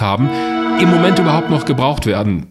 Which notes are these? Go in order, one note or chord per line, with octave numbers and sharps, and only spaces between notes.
A#3 E4 F#5